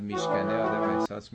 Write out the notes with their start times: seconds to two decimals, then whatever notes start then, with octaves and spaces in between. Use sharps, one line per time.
0.12 A2 F#4
0.16 E3
0.29 D4
0.47 E4
0.63 F#4
0.81 E4